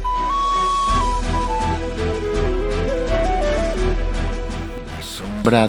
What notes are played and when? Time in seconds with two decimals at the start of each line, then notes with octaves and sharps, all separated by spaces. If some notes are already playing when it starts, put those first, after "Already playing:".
0.04 B5
0.30 C#6
1.01 B5
1.33 B5
1.49 A5
1.98 A4
2.21 G#4
2.46 F#4
2.61 G#4
2.77 A4
2.88 C#5
2.94 B4
3.10 E5
3.25 F#5
3.41 D5
3.58 E5
3.74 F#4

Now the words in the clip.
Sombra